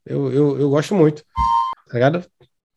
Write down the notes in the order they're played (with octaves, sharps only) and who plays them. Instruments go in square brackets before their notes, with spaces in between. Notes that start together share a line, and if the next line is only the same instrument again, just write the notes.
[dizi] A#5 [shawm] C6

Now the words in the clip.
Eu, eu, eu gosto muito. Tá ligado?